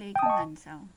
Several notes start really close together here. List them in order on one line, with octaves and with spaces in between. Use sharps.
G5 D#6 A5 D#5 C#6